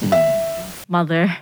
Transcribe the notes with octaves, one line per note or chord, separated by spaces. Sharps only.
E5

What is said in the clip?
Don't smother.